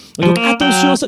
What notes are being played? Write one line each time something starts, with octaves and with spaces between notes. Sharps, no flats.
F3
A#3
F#3 G5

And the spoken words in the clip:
Donc attention à ça.